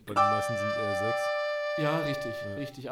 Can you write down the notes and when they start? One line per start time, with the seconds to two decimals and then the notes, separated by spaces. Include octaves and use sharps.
0.16 D5 G5 D6 E6